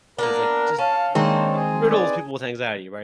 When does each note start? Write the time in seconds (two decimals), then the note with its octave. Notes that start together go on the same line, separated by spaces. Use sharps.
0.19 A#3 B3 D4 A#4
0.78 C#4 F5 A5
1.15 D#3 G#3 A#3 C4 D4 D#4 C5 C#5
1.55 G#4
1.89 B4 D5